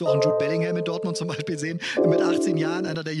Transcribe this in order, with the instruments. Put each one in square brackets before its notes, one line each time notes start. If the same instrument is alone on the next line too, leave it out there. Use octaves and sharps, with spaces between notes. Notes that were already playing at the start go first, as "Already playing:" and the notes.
[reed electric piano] A4 C5 D#5
D4 E4 F#4 G#4 C5 D5